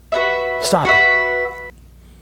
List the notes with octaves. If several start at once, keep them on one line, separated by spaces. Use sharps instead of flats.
F#4 B4 E5
F#4 B4 E5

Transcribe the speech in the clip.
Stop it.